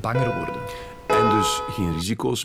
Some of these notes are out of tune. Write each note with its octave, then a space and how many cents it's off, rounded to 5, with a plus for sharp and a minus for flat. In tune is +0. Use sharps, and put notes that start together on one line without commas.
B4 +0 F5 -20
G#4 +40 B4 +0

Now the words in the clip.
banger worden. En dus geen risico's